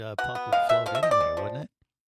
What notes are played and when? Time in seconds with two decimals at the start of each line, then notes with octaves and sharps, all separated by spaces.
0.18 B2 F#5
0.35 B3
0.52 G#3 F5
0.69 B2 E5
0.86 F3 F5
0.95 E5
1.03 C4 D#5
1.11 D5
1.20 G#3
1.37 F3